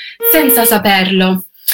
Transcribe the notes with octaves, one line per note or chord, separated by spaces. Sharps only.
A#4